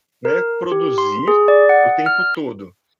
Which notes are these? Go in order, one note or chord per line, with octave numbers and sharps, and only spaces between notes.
A#4
G4
C6
G#4
D5
F#5
F6